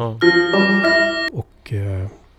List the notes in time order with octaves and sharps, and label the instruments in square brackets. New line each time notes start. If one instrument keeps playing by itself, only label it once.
[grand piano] F3 [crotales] F6 A#6
[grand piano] G3 [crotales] D6
[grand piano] E4 [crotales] F6 A#6